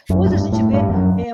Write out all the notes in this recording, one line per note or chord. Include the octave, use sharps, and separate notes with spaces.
F#2
A2
G2
A2
G2
E2
F#2